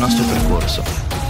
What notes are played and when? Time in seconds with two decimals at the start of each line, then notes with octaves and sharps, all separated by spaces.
0.08 A#3